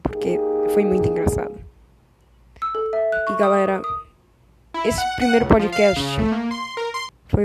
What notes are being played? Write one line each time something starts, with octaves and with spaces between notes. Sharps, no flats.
A#3 D#4 G4 G#4
E6
A4
E5
F#6
C#6
D#6
A#4
D#6
E4
F#5
F#5
C#2
F3
F5
C#3
A3
A#3
C6
A#4
C6